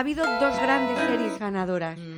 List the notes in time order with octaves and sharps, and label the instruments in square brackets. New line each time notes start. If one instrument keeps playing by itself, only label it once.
[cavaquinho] A4 F5 [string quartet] B4 E5
[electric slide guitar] F#2 A#5
[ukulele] C#4 D#4 E4